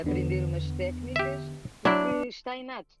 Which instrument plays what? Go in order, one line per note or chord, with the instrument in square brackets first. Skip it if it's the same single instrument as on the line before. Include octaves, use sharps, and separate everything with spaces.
[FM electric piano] E2 D3 B3
[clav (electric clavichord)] G4 E5
[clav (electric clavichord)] F#3 E4 [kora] D4